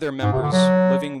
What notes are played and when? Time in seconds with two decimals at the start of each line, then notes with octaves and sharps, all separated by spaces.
0.23 G#2
0.32 C3
0.42 D3
0.52 F#3